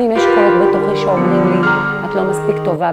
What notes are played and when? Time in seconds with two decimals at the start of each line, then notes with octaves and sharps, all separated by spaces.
0.16 F4 G4 A#4 B4
0.63 D3 G3 G4
1.17 F3 B3 C#7
1.63 G#4 A#5 D6 F6
2.24 D#3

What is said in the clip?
אם יש קולות בתוכי שאומרים לי, את לא מספיק טובה